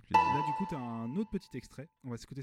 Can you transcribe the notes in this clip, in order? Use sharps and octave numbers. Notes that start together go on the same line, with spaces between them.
A5 B5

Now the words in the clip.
plaisir. Là, du coup, tu as un autre petit extrait. On va s'écouter